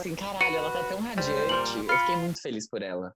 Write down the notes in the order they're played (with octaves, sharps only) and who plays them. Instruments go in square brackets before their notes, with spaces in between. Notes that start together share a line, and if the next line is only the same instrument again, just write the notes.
[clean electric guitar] F#4 [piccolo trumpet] B4 [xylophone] C#7 D#7
[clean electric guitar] C#2 G3 [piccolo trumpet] C5
[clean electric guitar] A#2 G3 A#4 [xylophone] C6 F#7
[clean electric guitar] F4 [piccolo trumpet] B5 [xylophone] F6 C#7